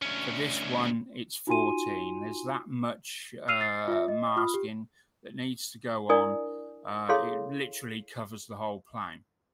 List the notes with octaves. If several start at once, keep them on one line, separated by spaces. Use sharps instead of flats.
D2 C#4
D#4 F4 F#4 G#5 C6 D#7
E6 F6 C7 D#7 F7
A6 C7
F4 E5
D#5
F4 B5 D#6 F6
G4
D4 E4 A#4 D5 G#5 D#6
E4 G#4 A4 C#5 F5 C6